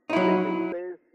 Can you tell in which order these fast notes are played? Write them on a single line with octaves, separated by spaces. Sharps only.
D#4 E4 F#3